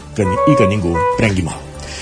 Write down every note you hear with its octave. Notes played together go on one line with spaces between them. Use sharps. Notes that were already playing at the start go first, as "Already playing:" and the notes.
B4
C#5
B4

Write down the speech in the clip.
que, i que ningú prengui mal.